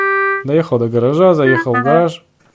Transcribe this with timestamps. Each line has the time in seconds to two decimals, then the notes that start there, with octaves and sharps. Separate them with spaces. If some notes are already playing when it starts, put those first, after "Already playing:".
Already playing: G4
1.45 F4
1.55 E4
1.74 B3
1.84 A#3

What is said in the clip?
Доехал до гаража, заехал в гараж.